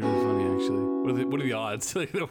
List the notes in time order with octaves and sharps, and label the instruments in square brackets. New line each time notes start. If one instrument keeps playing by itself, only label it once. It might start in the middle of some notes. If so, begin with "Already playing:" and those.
[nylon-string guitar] B3 C#4 D4 E4 F#4 G4